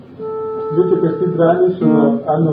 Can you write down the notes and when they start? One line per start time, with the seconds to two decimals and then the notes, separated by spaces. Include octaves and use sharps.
0.18 A4
1.81 D#3 A#3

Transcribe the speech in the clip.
Invece questi brani sono, hanno